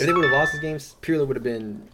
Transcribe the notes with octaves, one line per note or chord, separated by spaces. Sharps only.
E6
C#6
A6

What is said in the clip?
If they would have lost this game, Pirlo would have been.